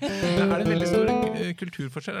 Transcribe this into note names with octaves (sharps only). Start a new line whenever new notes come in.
G3
F3
G3
F3
E3
F3
A3
B3
A3